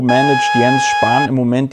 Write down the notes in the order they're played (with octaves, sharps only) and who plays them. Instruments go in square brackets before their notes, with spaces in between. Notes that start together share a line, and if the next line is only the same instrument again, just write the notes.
[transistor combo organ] G#5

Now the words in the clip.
managt Jens Spahn im Moment